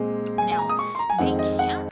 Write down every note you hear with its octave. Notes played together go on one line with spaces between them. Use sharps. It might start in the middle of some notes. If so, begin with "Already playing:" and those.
Already playing: A#2 G#3 C4
G#5
G#5
A#5
D#6
C#6
C6
A#5
G#5
F2 D#3 G#3 C4 F#5
D#5
F#5